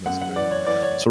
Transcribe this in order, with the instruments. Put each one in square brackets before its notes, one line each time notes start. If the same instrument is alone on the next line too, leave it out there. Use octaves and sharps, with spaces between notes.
[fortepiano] F#2 F#5
F#5
E3 D5
C#5
E3 D5
C#5